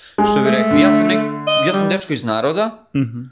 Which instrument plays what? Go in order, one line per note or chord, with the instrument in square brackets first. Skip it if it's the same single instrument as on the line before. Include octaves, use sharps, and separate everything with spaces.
[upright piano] G#3
[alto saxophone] A3
[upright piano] D3
[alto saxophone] D#5
G3